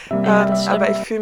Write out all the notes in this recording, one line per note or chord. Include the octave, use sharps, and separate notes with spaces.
C3 G3 A#3 E5
E5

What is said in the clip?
Ja, ähm, aber ich fühle